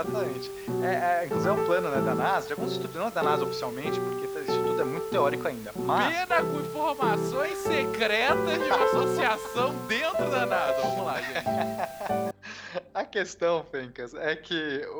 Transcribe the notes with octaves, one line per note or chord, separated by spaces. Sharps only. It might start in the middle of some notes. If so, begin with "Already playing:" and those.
B2 F#3 G4
B2 F#3
A2 E3 G3 A4
G4
A4
A2 E3 G3 A4
C3 F#3
C3 F#3 A4
B2 F#3 G4
B2 F#3 A4
A4
G4
A4
B2 F#3
B2 F#3
B4
C3 E3 G3 A4
C3 E3 G3 A4
G4
A2 F#3 A4
A2 F#3 G4 B4
C5
B4
A4 C5
B2 F#3
B2 F#3
E5
B2 G3 B4 D5
B4 D5
C5 E5
C5 E5
B2 G3 E5 G5
A2 G3 E5 G5
A2 G3 D5 F#5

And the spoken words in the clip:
Exatamente. É, é, inclusive é um plano né, da NASA, de alguns estudos, não é da NASA oficialmente, porque tá, isso tudo é muito teórico ainda. Mas... Pena com informações secretas de uma associação dentro da NASA. Vamos lá, gente. A questão, Fencas, é que